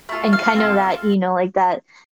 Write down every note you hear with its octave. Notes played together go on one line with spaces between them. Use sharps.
A3 D4 F4 A4
F5
C4 F4 A4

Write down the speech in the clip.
and kind of that you know like that